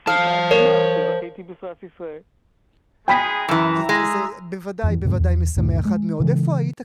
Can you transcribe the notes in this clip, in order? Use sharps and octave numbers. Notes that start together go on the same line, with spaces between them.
C5 F5 A5
A#4 C#5
G#3 D#4 G#4 G5 B5 B6
F#2 E3 E4 E5 A#5
G#3
F2 E3
F2 G#2 C3 D#3
E2
C#2 F#2 A2 D#3
G#3
C#3 E3 G#3